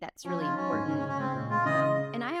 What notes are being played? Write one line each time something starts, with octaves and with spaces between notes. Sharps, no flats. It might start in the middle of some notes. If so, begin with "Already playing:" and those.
F3 C#4
D#4 F4
F#3 C#4
G#2
C#3 C#4
C#4
C#3
C#4
G#3 C4
A#2
G#3 F4
C#3 D#5